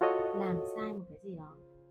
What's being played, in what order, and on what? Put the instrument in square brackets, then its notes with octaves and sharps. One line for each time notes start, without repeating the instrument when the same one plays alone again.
[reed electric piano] F4 F#4 A4 C#5 D#5